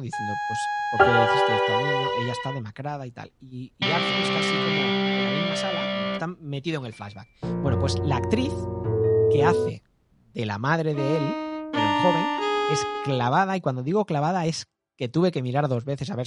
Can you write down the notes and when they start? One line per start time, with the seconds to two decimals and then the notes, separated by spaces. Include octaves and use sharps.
0.13 G#5
1.00 G4 B4 D5 B5 F6
3.82 G3 C4
6.92 D7
7.42 A#1
7.65 F#2
8.09 A#5
8.84 A2
9.04 D#5
9.40 B3
10.94 D#4
11.74 D4 A#5
12.40 G#4